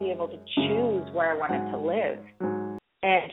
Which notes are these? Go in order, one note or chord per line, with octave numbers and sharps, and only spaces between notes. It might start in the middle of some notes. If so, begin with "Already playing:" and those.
Already playing: F#2 G#3
F#2 C#3 G#3
G#2 F#3 F#5
G#2 F#3